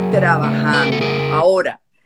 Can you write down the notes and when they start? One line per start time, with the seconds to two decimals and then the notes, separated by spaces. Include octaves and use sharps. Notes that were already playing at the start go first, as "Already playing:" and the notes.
Already playing: F#3 G#4 A#4
0.13 C#3
0.43 A3
0.73 C#3 B4
0.82 A#4
0.92 A4
1.01 C#3 G#4 A#4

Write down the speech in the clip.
trabajando. Ahora,